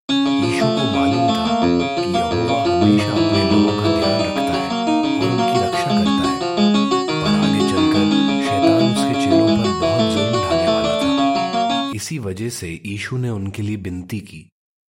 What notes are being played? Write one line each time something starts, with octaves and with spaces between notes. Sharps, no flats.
C#4
C#3
F3
A3
C#4
C#3
F3
A3
A#3
F2
C#3
F3
A#3
F2
C#3
F3
G#2
G#2
E3
G3
G#2
G#2
E3
G3
D#4
C#3
F#3
A#3
D#4
C#3
F#3
A#3
F#4
F3
G#3
C#4
F#4
F3
G#3
C#4
F#4
D#3
G#3
C#4
F#4
D#3
G#3
C#4
C#3
C#3
E3
G#3
C#3
C#3
E3
G#3
F#4
E3
A3
D4
F#4
E3
A3
D4
C#4
C#3
F#3
A#3
C#4